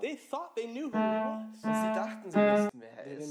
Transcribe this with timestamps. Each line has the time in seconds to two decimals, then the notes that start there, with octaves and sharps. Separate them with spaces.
0.94 A3
1.64 A3
2.35 G#3